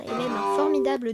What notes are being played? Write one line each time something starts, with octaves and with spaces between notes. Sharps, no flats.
B2
E3
G2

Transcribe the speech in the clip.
est même un formidable